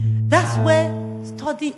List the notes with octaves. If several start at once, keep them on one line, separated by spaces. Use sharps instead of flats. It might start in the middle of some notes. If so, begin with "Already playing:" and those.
Already playing: A2
A#2
A2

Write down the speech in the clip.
That's where study,